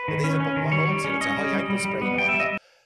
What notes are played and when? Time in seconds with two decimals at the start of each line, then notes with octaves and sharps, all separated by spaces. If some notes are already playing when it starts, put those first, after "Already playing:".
Already playing: B4
0.08 D#3
0.24 C#4
0.40 C#4
0.56 D#3
0.72 G3 C#5
0.89 G3
1.04 C#4
1.21 C#4 D#5
1.37 G3
1.53 G3
1.70 G3
1.85 G3
2.02 B3
2.18 G3 G5
2.29 E5
2.34 G3
2.40 D#5